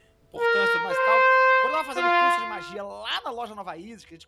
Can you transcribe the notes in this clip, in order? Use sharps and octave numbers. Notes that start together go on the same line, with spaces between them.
A#4
C5
F4